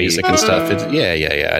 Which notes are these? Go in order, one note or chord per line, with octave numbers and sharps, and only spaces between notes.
F#4
D#4
A3
E3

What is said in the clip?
music and stuff, it's, yeah, yeah, yeah.